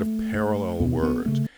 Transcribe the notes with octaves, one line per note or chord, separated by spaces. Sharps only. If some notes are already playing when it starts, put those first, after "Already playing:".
Already playing: A3
G#2
E2 B2 B3
B3
C#3 A3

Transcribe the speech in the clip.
of parallel words